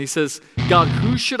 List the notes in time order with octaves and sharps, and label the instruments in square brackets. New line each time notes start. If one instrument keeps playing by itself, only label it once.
[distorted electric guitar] D#2 B2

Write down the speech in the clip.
He says, God, who should